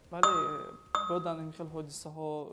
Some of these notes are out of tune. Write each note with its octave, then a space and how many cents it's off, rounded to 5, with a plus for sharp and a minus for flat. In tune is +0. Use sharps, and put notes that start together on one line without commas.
D#6 +30
D#6 +30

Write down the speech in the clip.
Бале буданд ин хел ҳодисаҳо